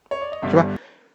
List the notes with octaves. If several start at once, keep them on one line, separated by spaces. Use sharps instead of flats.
C#5
D5
D#5
G1 G2 D3 G3 E5